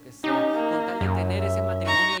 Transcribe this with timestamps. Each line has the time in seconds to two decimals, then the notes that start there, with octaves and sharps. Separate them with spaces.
0.24 C#4 D#4 G4
0.55 A#3
1.01 F#2
1.37 E5
1.85 D#4 A#5 C#6